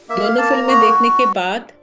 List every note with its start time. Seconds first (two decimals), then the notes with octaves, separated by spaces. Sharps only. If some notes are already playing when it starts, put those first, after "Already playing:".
0.09 A#3 E5
0.24 F5
0.38 A#3 A5
0.52 A#5
0.67 F#4 A#5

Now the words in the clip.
دونوں فلمیں دیکھنے کے بعد